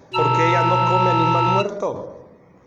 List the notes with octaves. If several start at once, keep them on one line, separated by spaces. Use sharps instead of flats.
B2 A5 A#5 E6